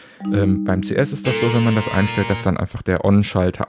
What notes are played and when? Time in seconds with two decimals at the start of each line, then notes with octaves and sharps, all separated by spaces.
0.20 G3 D#4
1.25 A#2 A4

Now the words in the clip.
Ähm, beim CS ist das so, wenn man das einstellt, dass dann einfach der On-Schalter